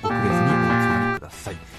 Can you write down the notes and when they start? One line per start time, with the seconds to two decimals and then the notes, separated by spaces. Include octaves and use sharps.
0.04 A4
0.09 A#2 G4
0.30 F3
0.49 A#2
0.70 A#2
0.90 A#2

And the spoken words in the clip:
遅れずにお集まりください。